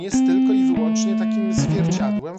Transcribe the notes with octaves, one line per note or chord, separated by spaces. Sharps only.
C4
A3
C#3
D#3
E3
F#3
G#3